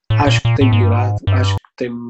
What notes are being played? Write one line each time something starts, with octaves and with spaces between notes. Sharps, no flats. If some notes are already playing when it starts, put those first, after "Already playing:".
A2
A#2
A#2
A2
G#2
G2
G#2
G2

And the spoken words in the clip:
acho que tem melhorado, acho que tem,